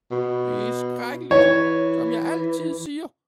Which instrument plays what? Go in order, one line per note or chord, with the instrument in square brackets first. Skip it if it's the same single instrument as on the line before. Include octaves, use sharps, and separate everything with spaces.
[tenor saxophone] B2
[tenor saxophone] E3 [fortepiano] C#5